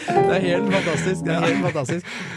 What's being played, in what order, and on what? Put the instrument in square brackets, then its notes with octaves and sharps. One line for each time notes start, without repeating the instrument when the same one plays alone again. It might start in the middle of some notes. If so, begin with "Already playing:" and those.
[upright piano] F4
E1 G4
C#3
A#4
E1
E2
C#3
C#3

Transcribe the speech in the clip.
det er helt fantastisk. Det er helt fantastisk.